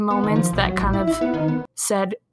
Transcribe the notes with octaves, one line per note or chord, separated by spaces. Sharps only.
B3
D#3
F3
B1
F#3
A1
E4
E4
B3
D#3
B3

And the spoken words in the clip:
moments that kind of said,